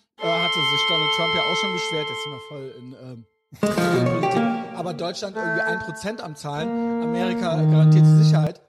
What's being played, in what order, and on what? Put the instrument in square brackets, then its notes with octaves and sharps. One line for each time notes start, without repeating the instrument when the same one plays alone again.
[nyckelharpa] A4 C6
[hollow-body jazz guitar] G#3
F3
B2
C#5
G4
A#3
[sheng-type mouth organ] A3
[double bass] A#3
D#3